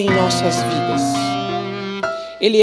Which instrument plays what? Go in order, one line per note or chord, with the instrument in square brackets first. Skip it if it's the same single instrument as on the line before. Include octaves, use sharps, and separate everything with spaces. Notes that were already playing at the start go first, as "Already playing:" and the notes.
[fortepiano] F2 [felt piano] B2 B6 [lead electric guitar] F3 [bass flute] F5
[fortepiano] A#2
F#2 C#3
[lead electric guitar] G3
[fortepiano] F4
E5 F6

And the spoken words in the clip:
em nossas vidas. Ele